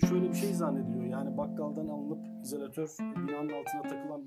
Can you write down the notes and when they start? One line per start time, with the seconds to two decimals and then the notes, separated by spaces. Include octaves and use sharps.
0.02 F3 A3 C4
2.99 A3
3.16 F3
3.28 A4
3.49 A#4
3.66 G5
3.84 C#4